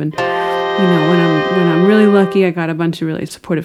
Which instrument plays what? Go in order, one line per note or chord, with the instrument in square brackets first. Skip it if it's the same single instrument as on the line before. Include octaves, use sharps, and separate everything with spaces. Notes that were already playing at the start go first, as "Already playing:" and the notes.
[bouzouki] F3 [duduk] G4 [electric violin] C5 D#5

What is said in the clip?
And you know when i'm when i'm really lucky i got a bunch of really supportive